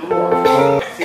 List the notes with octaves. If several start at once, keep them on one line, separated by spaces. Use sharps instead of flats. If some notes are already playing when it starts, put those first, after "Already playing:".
F3 A4
C4 A4
A4
C#3
A#4